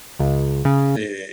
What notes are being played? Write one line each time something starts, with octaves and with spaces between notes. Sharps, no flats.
C#2
C#3